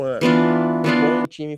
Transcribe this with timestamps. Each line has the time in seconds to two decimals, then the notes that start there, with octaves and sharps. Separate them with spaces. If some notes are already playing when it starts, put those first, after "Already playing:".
0.21 E3 B3 D4 F4
0.84 E3 B3 D4 F4